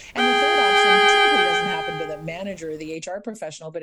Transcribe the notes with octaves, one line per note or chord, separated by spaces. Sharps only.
G#4 G5